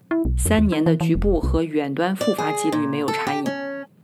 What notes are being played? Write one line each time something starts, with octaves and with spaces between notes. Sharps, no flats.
E4
B1
F2
D#2
D#4
E3
E3
F1
C2
D5
G#4
A#2
A4
G4
C#4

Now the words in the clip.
三年的局部和远端复发几率没有差异。